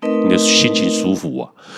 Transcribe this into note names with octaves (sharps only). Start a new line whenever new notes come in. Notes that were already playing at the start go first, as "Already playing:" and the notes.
A3 C4 D#4 A#4 B4 D#5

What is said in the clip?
你的心情舒服啊，